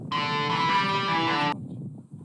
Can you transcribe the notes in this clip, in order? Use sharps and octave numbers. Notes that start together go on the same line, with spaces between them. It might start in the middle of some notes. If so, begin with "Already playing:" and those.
D3
E3
G3
G3
E3
D3